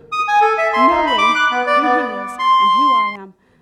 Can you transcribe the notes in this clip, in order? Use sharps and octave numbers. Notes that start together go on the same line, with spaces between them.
D#6
G#5
A4
E5
C6
D#4
B5
D6
F#6
B3
D5
B3
C6